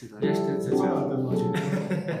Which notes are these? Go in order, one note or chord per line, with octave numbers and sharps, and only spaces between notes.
F3 G3 E4 G4 A4
C4 D4 E4 F#4 G4 A4
F#3 G#4 A4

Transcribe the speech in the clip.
mě je 46. Vypadáte mladí.